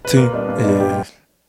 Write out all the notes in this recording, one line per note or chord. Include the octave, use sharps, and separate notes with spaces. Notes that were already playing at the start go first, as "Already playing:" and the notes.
B4
A#2 A#4
G3 B3 D4
A#2
G3 B3 D4
A#2 G4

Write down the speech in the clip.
Sí, eh,